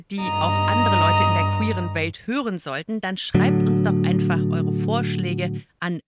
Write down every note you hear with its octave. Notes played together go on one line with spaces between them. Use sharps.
G2 D#5 A#5
A2 D3 F#3